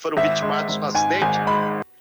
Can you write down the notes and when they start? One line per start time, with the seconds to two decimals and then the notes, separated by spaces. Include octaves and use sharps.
0.17 G#1 E5
0.42 G#3
0.69 G#1
0.95 G#2 G#5
1.22 G#1 G#5
1.47 G#3 B5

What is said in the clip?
foram vitimados no acidente?